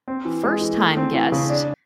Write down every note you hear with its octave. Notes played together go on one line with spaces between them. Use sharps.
C4
E3
G#3
E3
A3
C4
E3
C#3
D4